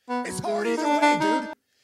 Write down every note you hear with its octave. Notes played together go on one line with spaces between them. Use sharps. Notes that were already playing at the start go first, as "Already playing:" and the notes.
B3
F#3
G#3
A#3
D#4
D4
D4
D#4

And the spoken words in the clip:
it's hard either way, dude.